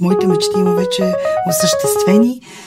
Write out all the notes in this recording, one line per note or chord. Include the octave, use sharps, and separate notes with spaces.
G#4
F#4
G#4
G#4
G#4
G#4
B4
D#5
C#5
D#5
F#5
D#5
D#5
C#5
G#4
G#4
C#5